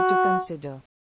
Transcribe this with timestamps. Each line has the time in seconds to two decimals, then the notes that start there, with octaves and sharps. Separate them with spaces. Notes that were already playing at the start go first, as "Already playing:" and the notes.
Already playing: F#4